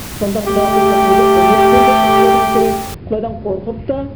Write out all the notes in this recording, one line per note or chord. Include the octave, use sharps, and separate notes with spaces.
A3 G4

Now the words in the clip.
сондықтан құдайға құлшылық еткен кезде үмітпен де құлшылық етуіміз керек құдайдан қорқып та